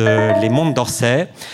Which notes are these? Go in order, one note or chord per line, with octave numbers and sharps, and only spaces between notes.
D#5
E4
E5